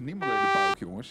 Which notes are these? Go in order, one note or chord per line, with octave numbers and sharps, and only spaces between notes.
G4